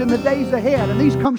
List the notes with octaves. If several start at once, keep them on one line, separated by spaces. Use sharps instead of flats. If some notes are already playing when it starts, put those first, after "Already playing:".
Already playing: E2 B2 G3
D4
C4
E2 C3 G3